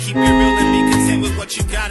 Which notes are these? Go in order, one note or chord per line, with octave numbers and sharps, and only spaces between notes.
C3 G#4 A#5
G#1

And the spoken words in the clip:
Keep it real and be content with what you got.